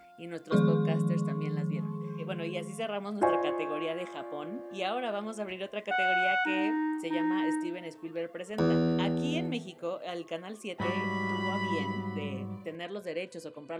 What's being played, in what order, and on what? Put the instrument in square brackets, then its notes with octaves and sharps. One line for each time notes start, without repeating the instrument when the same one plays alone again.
[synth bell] D#3 F3 G#3 G#4 C6 C#6
[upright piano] F4 C5 D5 D#5 G#5 C#6
[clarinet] F#5
D#4
D#4
[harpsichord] E2
[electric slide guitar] G#2 F#3 G3 [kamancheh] B5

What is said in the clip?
Y nuestros podcasters también las vieron. Eh, bueno, y así cerramos nuestra categoría de Japón y ahora vamos a abrir otra categoría que se llama Steven Spielberg Presenta. Aquí en México, el Canal 7 tuvo a bien de tener los derechos o comprar